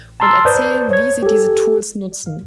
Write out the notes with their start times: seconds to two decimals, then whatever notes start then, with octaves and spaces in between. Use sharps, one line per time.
0.20 A5 A#5 C6 E6 F6 A6
0.45 B4 C5 D5 A5 D#6 G6
0.90 C#5 G#6
1.23 G4 A4